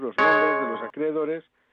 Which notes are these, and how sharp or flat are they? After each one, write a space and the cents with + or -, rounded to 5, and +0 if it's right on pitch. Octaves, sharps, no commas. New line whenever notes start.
G#3 +15 C#5 +0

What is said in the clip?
los nombres de los acreedores